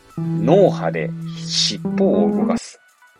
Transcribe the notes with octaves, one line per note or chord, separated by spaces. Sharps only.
E3
G3
G#3
A#3